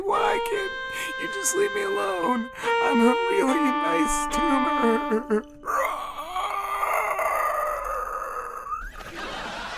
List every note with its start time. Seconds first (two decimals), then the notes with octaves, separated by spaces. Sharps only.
0.13 A#4
0.54 C5
2.63 A#4
3.48 D4
4.31 D4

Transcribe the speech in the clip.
Why can't you just leave me alone? I'm a really nice tumor.